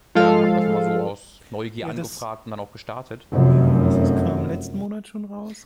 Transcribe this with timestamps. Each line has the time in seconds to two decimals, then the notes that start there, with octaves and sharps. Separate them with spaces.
0.15 F3 G#3 F4 A4 F5
3.32 F1 F#2